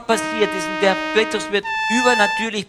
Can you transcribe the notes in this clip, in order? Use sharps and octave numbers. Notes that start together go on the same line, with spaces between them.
D#4
A5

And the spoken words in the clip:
passiert ist. Und der Petrus wird übernatürlich